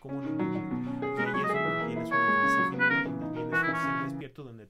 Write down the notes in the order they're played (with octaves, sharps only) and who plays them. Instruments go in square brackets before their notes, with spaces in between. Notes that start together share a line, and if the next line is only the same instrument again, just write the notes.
[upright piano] C#4
D#3
F#3
F#3
B2
C#4
G#4
[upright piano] G#3 [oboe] A#4
[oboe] B4
[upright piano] F#3 [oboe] C#5
[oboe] D#5
[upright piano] G#4 [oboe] E5
[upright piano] E3
A#3
E4
[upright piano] A#3 [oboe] C#5
[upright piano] G#3
C#3
F#3
B3
[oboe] B4
[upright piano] C#3 [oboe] A#4
[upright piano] E3
D#4
A#4
[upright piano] E3 [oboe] F#4
[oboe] E4
[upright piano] E3
[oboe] C#4
[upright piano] C#3
C#3